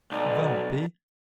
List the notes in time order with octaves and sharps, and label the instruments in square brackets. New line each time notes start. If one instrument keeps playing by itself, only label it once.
[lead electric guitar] B1 [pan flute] D5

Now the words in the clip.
Va en paix,